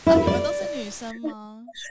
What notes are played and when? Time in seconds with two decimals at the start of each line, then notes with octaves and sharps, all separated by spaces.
0.07 E4
0.17 B4
0.27 D5